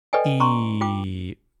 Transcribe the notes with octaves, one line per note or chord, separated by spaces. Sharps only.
A4 B4 D5 D#5 G5 G#5
C#4 A#5 C6 C#6
F4 G5 D6